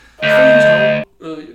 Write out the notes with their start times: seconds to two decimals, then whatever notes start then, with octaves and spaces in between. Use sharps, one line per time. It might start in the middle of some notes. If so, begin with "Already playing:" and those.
0.23 D2 D#5 G6